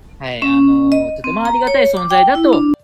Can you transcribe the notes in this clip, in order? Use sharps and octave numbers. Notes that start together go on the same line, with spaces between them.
C#4
D#5
C4
A#5
C#5
D6
G5
E4
D4